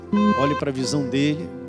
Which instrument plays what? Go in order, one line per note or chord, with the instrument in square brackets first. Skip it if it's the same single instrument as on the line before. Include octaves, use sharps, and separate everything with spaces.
[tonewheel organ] G#3 [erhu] C5